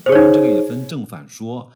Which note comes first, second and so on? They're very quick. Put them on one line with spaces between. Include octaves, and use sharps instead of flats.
C5 G#4 C#5 D#4